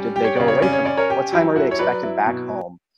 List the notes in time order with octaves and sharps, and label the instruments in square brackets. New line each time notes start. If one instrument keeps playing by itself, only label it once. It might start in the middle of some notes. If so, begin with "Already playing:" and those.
Already playing: [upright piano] G3 C#4
G4
[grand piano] C#5
[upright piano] C#3 [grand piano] D5
[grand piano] C#5
[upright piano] C#4 [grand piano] D5
[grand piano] C#5
[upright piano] C#4 [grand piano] D5
[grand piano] A#4 C#5
[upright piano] G4
[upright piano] F#3 [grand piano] E4
[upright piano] E4 [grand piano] F#4
[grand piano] C#5
[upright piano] F#3 [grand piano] B4 D5
[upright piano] E4
B2